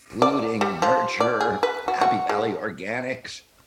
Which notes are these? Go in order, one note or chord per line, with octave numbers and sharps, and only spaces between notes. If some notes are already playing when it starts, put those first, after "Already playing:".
D5
G3
F3
D5
G#4
B4
F#4
F#4
G#3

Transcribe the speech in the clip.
including Nurture, Happy Valley Organics,